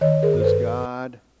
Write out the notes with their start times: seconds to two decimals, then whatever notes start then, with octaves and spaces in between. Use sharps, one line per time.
0.01 D#3 C#5 D#5
0.23 G#4 A#4
0.33 G2
0.40 C5
0.44 A4 B4